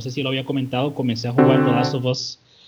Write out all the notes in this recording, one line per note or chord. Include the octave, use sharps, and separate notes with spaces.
D3 C4 F#4